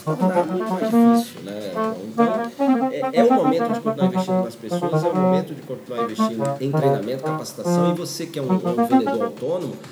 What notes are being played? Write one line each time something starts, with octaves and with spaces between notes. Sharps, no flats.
D#3
F#3
F3
F#3
A3
F#3
A3
A#3
A3
A#3
A3
A#3
C#4
C4
A#3
C4
C4
A#3
C4
C4
A#3
A3
A#3
A3
F#3
F#3
F#3
F3
F3
D#3
F3
F#3
A#3
A3
C#3
D#3
C#3
D#3
F3
F#3
F3
A#3
C4
C#4
A#3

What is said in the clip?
tornar muito mais difícil, né, João? Então, é, é, o momento de continuar investindo nas pessoas, é o momento de continuar investindo em treinamento, capacitação. E você que é um, é um vendedor autônomo,